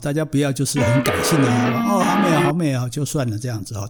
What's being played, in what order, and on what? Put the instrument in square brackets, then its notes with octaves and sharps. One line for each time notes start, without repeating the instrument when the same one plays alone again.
[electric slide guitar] B3 D5
G#4 A4 B4 D#5
A3 B3
A#3
E2 F3 A#3 C#4 D#5 G#5
D4 F4